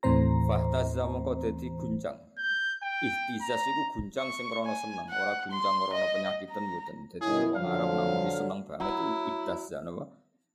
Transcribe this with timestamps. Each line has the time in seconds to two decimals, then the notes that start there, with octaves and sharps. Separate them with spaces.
0.03 D#2 A2 E3 C4 C5 A#5
2.38 G6
2.83 G5
3.41 A#5
4.19 C#6
4.66 G#5
5.10 F#5
5.52 C6
5.94 D#5
6.50 A#5
7.21 B2 D#3 C#4 E4 G#4
7.56 F2 D3 F3 F#3 F5
8.80 F#3 E4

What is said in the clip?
Fahtazza mongko dadi guncang. Ihtizaz iku guncang sing krana seneng, ora guncang krana penyakitan mboten. Dadi wong Arab nak muni seneng banget iku ihtazza napa?